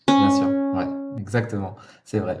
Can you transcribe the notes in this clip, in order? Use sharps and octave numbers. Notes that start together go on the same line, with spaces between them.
C#4